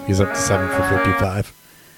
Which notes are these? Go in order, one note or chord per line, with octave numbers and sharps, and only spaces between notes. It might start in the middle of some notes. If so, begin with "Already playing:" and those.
Already playing: C#4
G#3
A#3
G#3
F#3
A#3